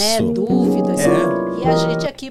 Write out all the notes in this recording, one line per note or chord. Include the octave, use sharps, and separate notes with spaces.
A#3
F#3 B3 C#4 G#4
C#4 D#4 G4 G#4
E4 F4 A#4 C#5 D5
B4
E3 G4 A#4 D#5